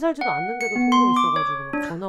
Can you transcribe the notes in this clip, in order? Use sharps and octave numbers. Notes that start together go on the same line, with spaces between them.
F#5
C#7
B3
C6
D6
C#5
D4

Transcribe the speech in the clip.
살지도 않는데도 통금 있어가지고 막 전화